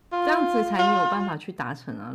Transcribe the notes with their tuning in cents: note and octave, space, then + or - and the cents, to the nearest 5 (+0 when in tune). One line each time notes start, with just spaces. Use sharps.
F4 +5
F4 +30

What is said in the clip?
这样子才你有办法去达成啊！